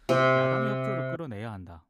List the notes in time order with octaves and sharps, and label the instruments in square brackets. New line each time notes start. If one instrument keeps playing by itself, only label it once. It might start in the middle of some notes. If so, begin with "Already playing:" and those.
[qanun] C3